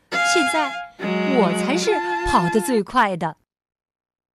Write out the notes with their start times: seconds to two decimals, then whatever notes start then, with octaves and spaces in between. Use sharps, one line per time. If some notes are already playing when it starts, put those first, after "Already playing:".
0.12 F5 G#5
1.01 F#3 G#3
1.85 F4 A5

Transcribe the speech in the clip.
现在，我才是跑得最快的。